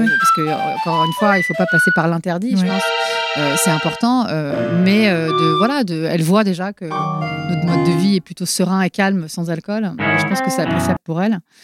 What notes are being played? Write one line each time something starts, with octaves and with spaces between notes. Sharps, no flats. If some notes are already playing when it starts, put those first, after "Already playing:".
G6
E6
G5
G5
A5
B5
D5
B6
E5
F#6
A#4 E5 G5 A#5 F6
B1 A#2 A3 D5
F#4 D6
D#3 F#3 G5 C#6 D6
F#1 D#3 F5
C#3 F4
G#2 D#3 E4 A#4 C#5
C4
F#2 B2 E3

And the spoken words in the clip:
parce que, encore une fois, il ne faut pas passer par l'interdit, je pense. c'est important. mais de, voilà, de, elle voit déjà que notre mode de vie est plutôt serein et calme, sans alcool. Et je pense que c'est appréciable pour elle.